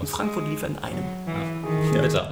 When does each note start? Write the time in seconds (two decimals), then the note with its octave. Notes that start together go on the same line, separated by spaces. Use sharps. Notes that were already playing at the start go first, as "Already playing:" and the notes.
Already playing: G#4
0.20 G#3
0.91 F#3
1.27 E3
1.63 D#3 G#4
1.87 G#4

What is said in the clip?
In Frankfurt lief er in einem. Ja, bitter.